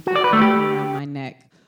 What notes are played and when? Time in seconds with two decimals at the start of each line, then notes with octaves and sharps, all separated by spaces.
0.07 F#4
0.16 D5
0.24 B4
0.33 A3
0.42 G4